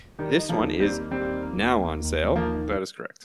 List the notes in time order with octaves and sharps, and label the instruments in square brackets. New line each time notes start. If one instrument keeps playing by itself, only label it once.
[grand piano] D#3 G3 [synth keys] D#4
[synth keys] D#4
[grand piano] F3 A#3
[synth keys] D#2
[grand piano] G3 C4 [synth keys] A#3
[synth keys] A#3
[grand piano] G3 C4
[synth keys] A#3
A#3
A#3
D#2
D#2
D#3
[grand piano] F3 A#3
[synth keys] D#3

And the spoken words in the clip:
This one is now on sale. That is correct.